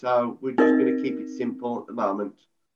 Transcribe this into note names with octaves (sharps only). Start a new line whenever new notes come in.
C4 D#4 A#4 D#5